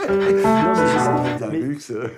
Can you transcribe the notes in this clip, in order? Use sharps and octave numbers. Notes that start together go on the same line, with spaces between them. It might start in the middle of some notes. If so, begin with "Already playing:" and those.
G3
G3
A3
A3
B4
B2
D4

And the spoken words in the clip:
non, mais c'est quand même d'un luxe.